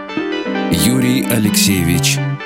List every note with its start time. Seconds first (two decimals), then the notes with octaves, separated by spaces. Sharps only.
0.17 D#4 F4 G4
0.45 G3 C4 D4 D#4 A4 B4
1.44 F#3 G#3
1.77 C#3